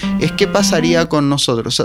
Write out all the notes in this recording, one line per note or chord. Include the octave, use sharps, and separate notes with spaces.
G3
F3
F3
G3
B3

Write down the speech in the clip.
es qué pasaría con nosotros.